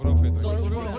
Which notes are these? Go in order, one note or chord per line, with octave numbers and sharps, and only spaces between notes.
E2